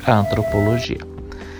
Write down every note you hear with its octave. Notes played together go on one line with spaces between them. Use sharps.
F5
E5
E5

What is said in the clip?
a antropologia.